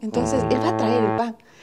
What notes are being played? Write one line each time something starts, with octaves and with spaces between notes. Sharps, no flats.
A2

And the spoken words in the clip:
Entonces él va a traer el pan.